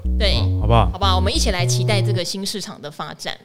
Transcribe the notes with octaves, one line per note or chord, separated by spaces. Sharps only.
B1
F#2
A#1
E2
A#1
B2
A#2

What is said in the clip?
对、哦，好不好？好不好？我们一起来期待这个新市场的发展。